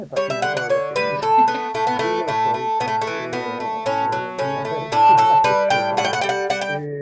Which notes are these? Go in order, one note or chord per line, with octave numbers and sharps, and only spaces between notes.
G3 C#5
E5
D3 F#5
F#5
D3 C#5
G3 B4
A2 A4
A3 B3
A2 A3
B3
E3 A3
A2 A3
A3
A2 B3
A3
A3
E3
A2 B3
A3
A2 C#4
F#3
A2 C#4
A3
A2 D4
F#3 A4
G3 B4
A2 G5
A2 F#5
G5
F#5
G3 G5
F#5
G3 F#5
G5